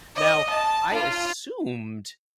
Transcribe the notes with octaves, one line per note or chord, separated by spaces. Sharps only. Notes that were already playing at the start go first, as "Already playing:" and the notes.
D#5
A5
F4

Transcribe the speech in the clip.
Now, I assumed